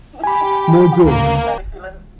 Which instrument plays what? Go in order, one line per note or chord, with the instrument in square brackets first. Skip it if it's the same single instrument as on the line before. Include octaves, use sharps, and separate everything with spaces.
[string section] G4 [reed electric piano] G#5 B5
[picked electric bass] D2 C#3 [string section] A#3 A#4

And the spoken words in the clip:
Mojo. Gitu cari villain,